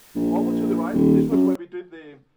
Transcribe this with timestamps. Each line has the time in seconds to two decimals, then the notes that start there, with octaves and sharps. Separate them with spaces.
0.15 A#1
0.93 D#1
1.31 F#2